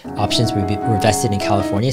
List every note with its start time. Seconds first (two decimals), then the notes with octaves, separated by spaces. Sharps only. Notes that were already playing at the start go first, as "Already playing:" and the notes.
0.04 E2 C#3 F#3
0.17 D#4
0.30 E4
0.43 F#4
0.63 G#4
0.82 F#2 C#3 F#3 F#4
1.01 G#4
1.40 E4
1.60 D#4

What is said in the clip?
options were, were vested in California.